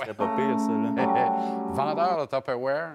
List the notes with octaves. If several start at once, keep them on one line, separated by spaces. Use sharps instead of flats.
C#3 A3 A#5
F#3 G3 A3 C#4